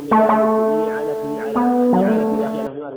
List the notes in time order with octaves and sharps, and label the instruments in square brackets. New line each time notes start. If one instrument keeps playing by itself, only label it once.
[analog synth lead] A3
A3
B3
F#3
G3
A3